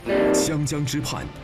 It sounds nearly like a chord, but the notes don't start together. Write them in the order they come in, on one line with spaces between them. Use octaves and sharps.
A#2 G3 D3 F2 D#3